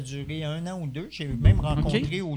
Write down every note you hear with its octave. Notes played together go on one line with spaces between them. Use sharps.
A#2
F1 G2
G2 C#3
G2
F3 E4
D3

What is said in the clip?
duré un an ou deux. J'ai même rencontré au